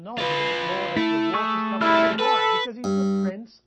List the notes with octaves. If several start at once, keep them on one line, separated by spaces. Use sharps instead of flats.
F4 B4
A3 E4
G#4 C#6 E6
G3 A3 E4 F6
A4 B4
G2